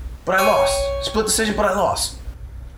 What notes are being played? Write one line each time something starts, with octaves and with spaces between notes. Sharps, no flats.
C#5 G5 G#5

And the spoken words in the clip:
But I lost. Split decision, but I lost.